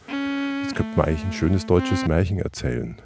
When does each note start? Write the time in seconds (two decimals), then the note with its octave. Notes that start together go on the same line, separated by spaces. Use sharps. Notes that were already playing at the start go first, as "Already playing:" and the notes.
0.09 C#4
0.75 A3
1.75 C4